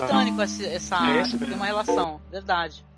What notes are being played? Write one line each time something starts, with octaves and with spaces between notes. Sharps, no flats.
G#3 D#4 A5 C6 D6
B3
A#3
D4 F#4 A#4 B4 F5 A5